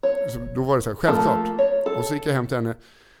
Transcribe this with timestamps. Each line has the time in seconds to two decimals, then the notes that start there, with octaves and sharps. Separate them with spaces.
0.03 C#5
1.07 F3 A3 A#3 A4
1.59 C#5
1.86 A4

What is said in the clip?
Så då var det så här, självklart. Och så gick jag hem till henne.